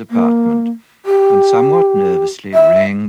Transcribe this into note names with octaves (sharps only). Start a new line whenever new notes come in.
A#3
G4
E5